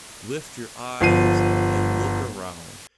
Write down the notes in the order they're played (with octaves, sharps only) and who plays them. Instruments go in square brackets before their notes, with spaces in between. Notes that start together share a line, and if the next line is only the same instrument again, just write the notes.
[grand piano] G1 F3 C7 D#7